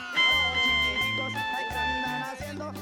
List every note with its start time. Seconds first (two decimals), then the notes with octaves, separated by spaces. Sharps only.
0.15 C6
0.54 C6
0.95 C6
1.35 A5
1.74 A5